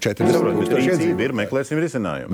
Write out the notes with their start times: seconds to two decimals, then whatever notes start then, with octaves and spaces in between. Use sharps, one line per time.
0.20 E3 F3 A3 C#4 F4 F#4